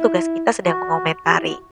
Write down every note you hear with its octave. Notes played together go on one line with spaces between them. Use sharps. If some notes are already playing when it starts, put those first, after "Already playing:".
Already playing: E4
F#4
G4
E4
F#4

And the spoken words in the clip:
tugas kita sedang mengomentari.